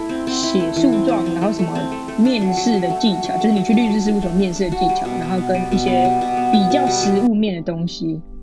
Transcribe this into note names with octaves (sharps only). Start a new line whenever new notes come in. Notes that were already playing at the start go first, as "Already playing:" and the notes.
Already playing: A3 E4
C4
C4
E4
A3
E3
C4
C4
C4
A3
A3
C4
A3
A3
D4
F#3
F#3
F#3
A3
F#4
F#3
A3
F#3
D4
F#3
D4
A3
D4
D4
F#4
G3
B2
B2
B3
G3
B2
B3
G3
B2
B3
B3
B2
G3
G3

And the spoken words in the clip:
写诉状，然后什么面试的技巧，就是你去律师事务所面试的技巧，然后跟一些比较实务面的东西。